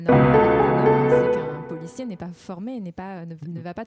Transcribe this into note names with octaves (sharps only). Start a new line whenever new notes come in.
C#2 B2 B4
A4
G#4
A4
B4